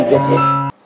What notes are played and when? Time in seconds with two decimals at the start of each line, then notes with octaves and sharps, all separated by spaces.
0.15 C#3
0.37 E6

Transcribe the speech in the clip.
بده